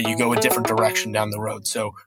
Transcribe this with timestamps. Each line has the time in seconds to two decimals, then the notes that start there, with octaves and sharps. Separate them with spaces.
0.05 E3
0.36 A3
0.51 F#3
0.65 E3
0.78 F#3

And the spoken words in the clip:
you go a different direction down the road. So,